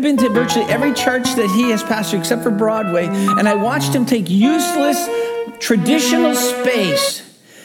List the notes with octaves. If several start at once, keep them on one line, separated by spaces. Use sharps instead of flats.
C5
E3
G#5
D3
B4
F#5
C4
C#6
E4
E3
E5
G3
D#6
A5
C#3
F4
A#4
B3
C#5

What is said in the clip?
been to virtually every church that he has pastored except for Broadway, and I watched him take useless traditional space